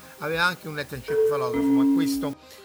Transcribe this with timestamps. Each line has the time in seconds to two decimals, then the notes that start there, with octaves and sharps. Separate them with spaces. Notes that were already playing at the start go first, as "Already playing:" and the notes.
1.08 A4
1.54 C#4